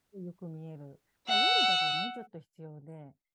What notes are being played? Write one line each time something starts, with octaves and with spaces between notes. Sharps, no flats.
F#5 E6